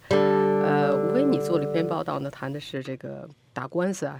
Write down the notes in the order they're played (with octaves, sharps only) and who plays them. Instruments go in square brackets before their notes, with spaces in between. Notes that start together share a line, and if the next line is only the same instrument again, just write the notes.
[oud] D3 G3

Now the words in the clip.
呃，吴威，你做了一篇报道呢，谈的是这个打官司啊。